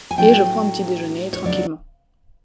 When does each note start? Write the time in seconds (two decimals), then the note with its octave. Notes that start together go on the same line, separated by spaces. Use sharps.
0.11 G#5
0.18 A2 F#3 A3 D4 G5
1.33 C#5
1.45 C#3 F#3 B3 D4 D5